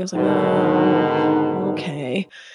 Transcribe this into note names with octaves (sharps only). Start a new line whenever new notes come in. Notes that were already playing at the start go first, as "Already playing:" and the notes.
G#2 B2 D3 D#3